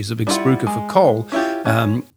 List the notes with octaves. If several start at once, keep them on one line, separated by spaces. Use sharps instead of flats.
G3 D4 E4 F4 F#5
G#3
C#4 E4 F4 G4
C#4